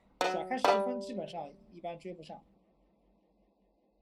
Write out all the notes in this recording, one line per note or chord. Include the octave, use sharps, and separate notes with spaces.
F#3
G3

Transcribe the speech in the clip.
甩开十分基本上一般追不上。